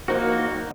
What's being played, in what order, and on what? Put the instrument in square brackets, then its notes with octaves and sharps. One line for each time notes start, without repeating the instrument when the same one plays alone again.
[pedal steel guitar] A#3 D#4 F#4 [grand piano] A#4 C5